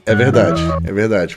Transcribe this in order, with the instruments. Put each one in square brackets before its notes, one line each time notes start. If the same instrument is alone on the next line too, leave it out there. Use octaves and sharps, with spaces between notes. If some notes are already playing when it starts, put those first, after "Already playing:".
[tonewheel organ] G#2 F#5
E3 E5
C#5
E2 D#5
C#5